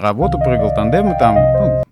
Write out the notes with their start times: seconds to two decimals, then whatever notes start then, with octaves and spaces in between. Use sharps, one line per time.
0.21 C2 C3 D#3 F5
0.41 D#5
0.59 D5
0.79 D5
0.93 F5
1.07 G5
1.21 F5
1.36 C2 C3 F3 D#5
1.54 C5